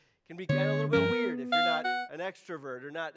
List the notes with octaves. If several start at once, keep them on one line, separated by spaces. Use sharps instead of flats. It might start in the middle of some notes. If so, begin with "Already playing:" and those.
D3 B3 C#5
G2 F3 C#4 A#4
B3
F5
F#5